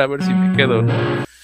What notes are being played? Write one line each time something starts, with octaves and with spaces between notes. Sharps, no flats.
F#3
A#2
C3 D4 F4 G#4 C#5